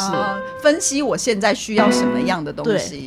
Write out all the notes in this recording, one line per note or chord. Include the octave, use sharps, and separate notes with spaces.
C5
G#3 B3 F#4 B4 E5 F#5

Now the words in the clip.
啊，分析我现在需要什么样的东西。